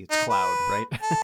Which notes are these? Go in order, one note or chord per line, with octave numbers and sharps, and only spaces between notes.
D#4
B4
A4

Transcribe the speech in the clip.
It's cloud, right?